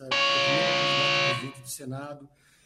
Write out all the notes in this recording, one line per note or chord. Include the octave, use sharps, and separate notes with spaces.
F4 C#5